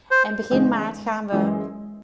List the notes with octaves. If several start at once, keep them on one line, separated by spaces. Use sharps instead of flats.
C5
E2 C#3 G#3 D#4
F#2 E3 G#3